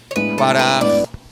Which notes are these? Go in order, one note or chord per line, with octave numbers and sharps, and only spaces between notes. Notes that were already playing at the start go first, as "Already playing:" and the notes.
C#5
A2 G#3 B3 D4 B4
A4
B4
A2 G#3 B3 D4 D5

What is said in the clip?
parar,